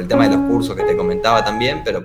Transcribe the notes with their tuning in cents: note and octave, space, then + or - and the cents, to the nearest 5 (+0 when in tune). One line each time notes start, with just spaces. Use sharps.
C#4 +5
G#4 +20
G#5 +25